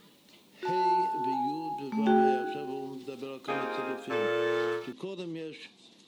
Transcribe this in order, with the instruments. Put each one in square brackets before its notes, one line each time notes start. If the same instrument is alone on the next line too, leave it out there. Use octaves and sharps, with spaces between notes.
[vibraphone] F#4 A5
G#5
A3
F#4 G#4 G5
[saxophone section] A#3 C4 D#4 F4 G4 G#4
A#2 A4